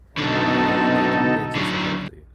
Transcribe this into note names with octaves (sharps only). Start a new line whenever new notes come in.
F#2 B2 D3 D#4 A4
D3 F#3